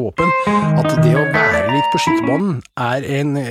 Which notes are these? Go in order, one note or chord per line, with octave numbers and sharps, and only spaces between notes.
C5
G#3
D#3
D#4
D#3
C#5
A3
D5
A#5
E4
C#4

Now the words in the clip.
våpen, at det å være litt på skytebanen er en